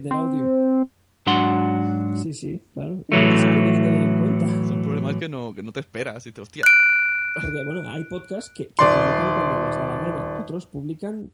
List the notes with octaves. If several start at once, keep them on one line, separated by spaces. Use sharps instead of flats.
C4
G#2 F#3 D4 F#4 F#5 C6
A2 E3 F#3 A3
F#6 D7
D#1 D5 C6